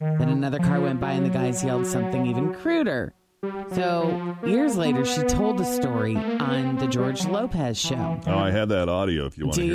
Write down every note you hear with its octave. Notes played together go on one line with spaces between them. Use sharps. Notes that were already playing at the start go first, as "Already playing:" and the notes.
Already playing: D#3
F3
F#3
G3
F#3
F3
A#3
B3
A3
A#3
B3
C4
C4
G3
F#3
E3
E3